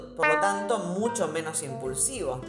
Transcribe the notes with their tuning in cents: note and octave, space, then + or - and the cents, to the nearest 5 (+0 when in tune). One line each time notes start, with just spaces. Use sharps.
D4 +40
A#4 +30
A#3 -40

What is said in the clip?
lo tanto, mucho menos impulsivos,